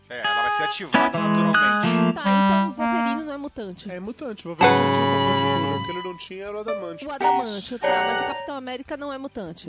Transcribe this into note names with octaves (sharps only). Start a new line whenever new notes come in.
G#4
B3 C#4 E4
E3 G#3
G#3 D#6 F#6
F3 A3 A#3
G3
A#3
G#2 C#3 F#3 B4 F#5 A5 B5
D5
G4 F#5 G5 A#5
B1 G4 C#5 D5 F#5 A5 A#5